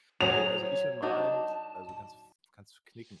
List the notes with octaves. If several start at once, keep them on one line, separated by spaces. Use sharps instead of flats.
F#3 G#4 C5 F7
C#5
D4 D#4 F#4 A5